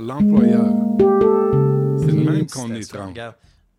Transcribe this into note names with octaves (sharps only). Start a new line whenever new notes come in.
G#3
A#3
G4
A4
C#3
D#3